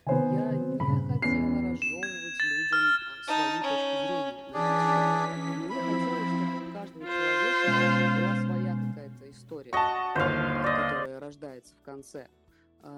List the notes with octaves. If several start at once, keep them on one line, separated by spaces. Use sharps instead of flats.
C3 D#3 B3 C5 G#5
C4
G2 A#2 C#3 B5
E2 C#4 C7
E7
G#6
A6
F6
D#4 A5
C#4
E3 C#4 D4 G#4 D5 B6
F3 C4 E4 B5
F4 C5
B2 G#3 C#4
F#4 D#5 A5 C#6
G1 D#2 C5 F5
D5 D#5